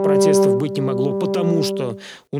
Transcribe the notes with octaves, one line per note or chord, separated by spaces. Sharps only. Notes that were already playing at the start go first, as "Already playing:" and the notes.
Already playing: G3
G3